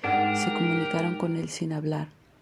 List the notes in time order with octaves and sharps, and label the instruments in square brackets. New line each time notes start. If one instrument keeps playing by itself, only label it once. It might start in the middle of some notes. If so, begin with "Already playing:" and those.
[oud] G#2 [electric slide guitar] D4 [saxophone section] G4 A#4 [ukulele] G#4 F#5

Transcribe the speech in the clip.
Se comunicaron con él sin hablar,